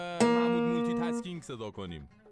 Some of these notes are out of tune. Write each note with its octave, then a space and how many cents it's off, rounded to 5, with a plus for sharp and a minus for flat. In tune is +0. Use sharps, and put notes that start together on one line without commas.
A#3 +20